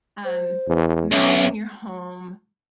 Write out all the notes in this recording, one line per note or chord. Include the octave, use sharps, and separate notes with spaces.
C5
E2
B1 C#4 E5